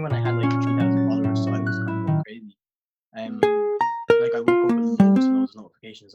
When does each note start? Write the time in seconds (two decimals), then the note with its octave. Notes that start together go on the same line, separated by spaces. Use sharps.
0.10 A#2
0.25 F4
0.43 C#4
0.67 C#5
0.80 F#3
0.97 A6
1.24 A2
1.47 F#4
1.66 F#6
1.88 E4
2.07 D#3
3.43 G#4
3.81 A#5
4.10 A#4
4.48 F4
4.69 A#3
5.00 G3
5.16 C4